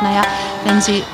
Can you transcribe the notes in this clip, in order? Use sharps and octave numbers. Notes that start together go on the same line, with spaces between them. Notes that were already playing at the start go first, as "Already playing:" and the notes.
Already playing: G#4
G3
G3